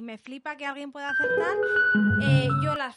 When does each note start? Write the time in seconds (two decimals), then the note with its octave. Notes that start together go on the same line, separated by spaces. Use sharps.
1.09 G6
1.24 B4
1.37 G#4
1.63 F#6
1.76 F#6
1.95 G#3
2.10 G2
2.27 C#3
2.50 E6